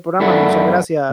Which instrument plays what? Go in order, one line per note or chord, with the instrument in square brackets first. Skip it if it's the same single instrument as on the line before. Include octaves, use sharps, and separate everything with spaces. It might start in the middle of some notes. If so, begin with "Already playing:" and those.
[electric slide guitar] F#2 E4 A4 D5 F#5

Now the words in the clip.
programa, muchas gracias.